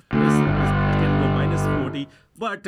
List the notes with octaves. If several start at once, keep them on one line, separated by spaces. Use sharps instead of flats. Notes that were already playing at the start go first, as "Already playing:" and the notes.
D2
G1